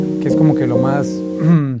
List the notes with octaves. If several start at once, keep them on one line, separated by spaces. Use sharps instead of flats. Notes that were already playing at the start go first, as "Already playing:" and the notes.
Already playing: D#3 F#3
D#3 C5
F#3 C5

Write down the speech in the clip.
que es como que lo más